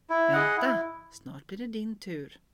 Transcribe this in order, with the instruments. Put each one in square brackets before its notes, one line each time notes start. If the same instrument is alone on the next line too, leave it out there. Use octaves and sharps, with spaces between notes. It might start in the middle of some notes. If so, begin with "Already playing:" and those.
[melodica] E4
G#4 D#5 F#5
E4